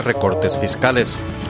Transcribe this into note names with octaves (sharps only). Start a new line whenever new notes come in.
C#3
C#3
D#3
C#3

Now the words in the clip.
recortes fiscales.